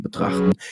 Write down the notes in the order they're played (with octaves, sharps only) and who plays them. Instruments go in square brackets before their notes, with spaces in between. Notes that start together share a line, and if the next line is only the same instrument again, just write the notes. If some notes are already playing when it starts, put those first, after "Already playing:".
[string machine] F#3 [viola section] C#4 G#4 B4